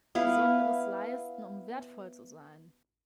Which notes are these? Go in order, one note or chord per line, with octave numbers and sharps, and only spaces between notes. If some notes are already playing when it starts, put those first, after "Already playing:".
B3 E4 B4 F5